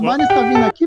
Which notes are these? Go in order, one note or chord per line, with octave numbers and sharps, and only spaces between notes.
F#5
G4 G5
A4 A5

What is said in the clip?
Binance está vindo aqui